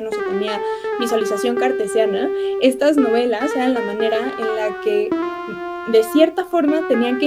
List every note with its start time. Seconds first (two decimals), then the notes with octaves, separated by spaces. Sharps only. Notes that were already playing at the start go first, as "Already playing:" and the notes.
0.12 G#4
0.20 G4
0.26 F#4
0.33 G4
0.48 A4
0.84 A4
0.92 G#4
1.00 G4
1.09 G#4
1.21 G4
1.57 G4
2.98 A4
3.03 G#4
3.41 A4
3.51 A#4
3.76 A#4
4.00 G#4
4.15 G#4
4.24 G4
4.42 G4
4.49 F#4
5.11 E4
5.22 F4
6.68 F#4
6.94 G#4
7.03 G4